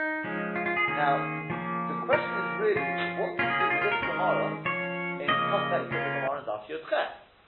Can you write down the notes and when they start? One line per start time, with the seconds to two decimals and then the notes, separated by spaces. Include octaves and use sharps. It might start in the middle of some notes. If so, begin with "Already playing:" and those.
Already playing: D#4
0.24 F3 G#3 C#4
0.56 F4
0.66 F4
0.77 G#4
0.88 D#3 A#3 C#4 G#4
1.50 F3 A#3 C#4
2.13 F3 A#3 C#4 A#4
2.76 F3 C#4 F4
3.39 C#4 F4
3.42 C#3 A#3
3.50 G#4
3.60 G#4
3.70 F4
3.82 F4
3.92 A#4
4.02 D#3 G#3 C#4 A#4
4.65 F3 C#4 C#5
5.28 C#3 F3 A#3 C#4 D#5
5.91 C#3 A#3 C#4 F4